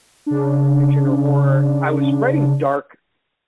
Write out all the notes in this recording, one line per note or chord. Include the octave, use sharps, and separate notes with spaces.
C#3 D4